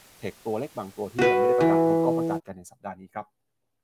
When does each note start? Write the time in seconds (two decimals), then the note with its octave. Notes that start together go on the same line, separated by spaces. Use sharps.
1.19 F#4 B4
1.61 E3